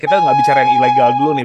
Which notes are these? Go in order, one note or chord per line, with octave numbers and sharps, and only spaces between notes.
G#5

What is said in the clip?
kita nggak bicara yang ilegal dulu nih